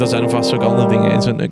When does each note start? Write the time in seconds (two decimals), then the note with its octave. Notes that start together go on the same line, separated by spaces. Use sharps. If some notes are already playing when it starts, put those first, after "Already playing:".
Already playing: F2 A#2 D#3 G3 C4
0.52 C3 D#3 G3